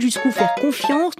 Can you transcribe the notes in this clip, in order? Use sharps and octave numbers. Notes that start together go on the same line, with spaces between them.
A4 C#5
C#5 D#5 F5 A#5
B4
C5 A5
D#5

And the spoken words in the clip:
jusqu'où faire confiance?